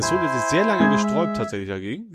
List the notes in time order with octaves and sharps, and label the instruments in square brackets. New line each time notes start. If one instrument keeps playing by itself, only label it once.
[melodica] E4 C5 G#5
[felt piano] G#3 G#6
[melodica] E5